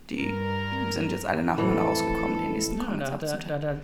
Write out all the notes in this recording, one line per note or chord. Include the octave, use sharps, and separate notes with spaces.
G2 A#4
F2 A2 E3 A4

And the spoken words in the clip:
Die sind jetzt alle nacheinander rausgekommen, die nächsten Ja, kommen jetzt da, er, da hat er